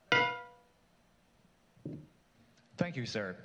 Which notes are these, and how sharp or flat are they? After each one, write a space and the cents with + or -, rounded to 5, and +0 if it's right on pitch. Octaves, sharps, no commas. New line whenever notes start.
B4 -15 F5 +15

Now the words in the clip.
Thank you, sir.